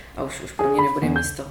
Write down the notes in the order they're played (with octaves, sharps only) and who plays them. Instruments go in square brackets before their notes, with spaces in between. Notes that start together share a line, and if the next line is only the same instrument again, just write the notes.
[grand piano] G#4
B5
E2
G6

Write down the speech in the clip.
a už, už pro mě nebude místo.